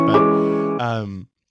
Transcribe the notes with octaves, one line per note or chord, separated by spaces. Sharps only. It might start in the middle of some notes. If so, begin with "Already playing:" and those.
Already playing: E3 C#4 C#6
G#3 D6